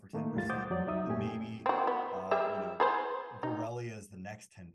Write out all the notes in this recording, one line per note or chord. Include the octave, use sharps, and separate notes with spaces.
D#3 A3 A#3 D#4
D2 G#2 G3 G#3 F4 A6
C5 F#5 D6 D#6 G6 A6
F2 F#3 D5
C2 F#3 D#4 E5 D#6
F#2 A#2 A3 C4 G4 G#5
C4 F#4
B3
G3 G#4 E5
G#4 B4 C5
D#4